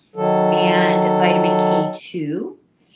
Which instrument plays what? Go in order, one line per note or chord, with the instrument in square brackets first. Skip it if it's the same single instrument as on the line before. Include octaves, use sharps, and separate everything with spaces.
[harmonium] D#3 F#3 A4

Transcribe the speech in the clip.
and vitamin K2